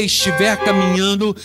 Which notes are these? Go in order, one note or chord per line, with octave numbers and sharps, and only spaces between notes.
C5 G5 C#6
G4 C5 G#5 B5 D6